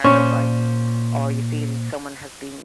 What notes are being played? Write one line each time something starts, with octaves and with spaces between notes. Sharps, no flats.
A#2 C#4 C5 D5 C#6